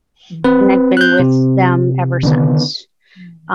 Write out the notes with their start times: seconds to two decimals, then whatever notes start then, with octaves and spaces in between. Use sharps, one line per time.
0.44 C4 B4
0.97 F#6 G6
1.20 C3
2.23 D3 D#3 B3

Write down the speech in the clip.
mm-hmm. and i've been with them ever since mm-hmm.